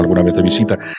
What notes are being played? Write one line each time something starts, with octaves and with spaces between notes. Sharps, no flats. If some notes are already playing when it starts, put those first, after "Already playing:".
Already playing: E4
A1 G#2 E3 G3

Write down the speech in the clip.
alguna vez de visita.